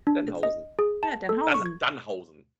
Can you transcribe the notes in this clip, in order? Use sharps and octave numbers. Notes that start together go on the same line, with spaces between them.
D4
D#5
G#4
A5
A4
C#6
G#6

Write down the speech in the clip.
Dannhausen. Ja, Dann, Denhausen. Dannhausen.